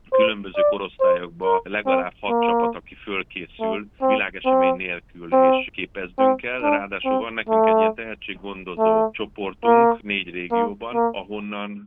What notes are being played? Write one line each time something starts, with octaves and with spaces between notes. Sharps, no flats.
C5
D5
C5
A#4
C4
A#3
A3
C4
C4
C4
C4
D4
C4
A3
A3
A#3
A#3
A#3